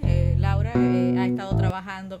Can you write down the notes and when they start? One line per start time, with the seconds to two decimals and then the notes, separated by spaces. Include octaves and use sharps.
0.03 F1
0.75 B2
1.51 A1